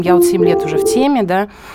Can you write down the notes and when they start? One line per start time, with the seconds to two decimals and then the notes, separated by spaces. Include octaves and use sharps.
0.06 F4
0.39 A4
0.45 G4
0.75 G4
0.84 A4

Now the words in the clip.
Я вот 7 лет уже в теме, да,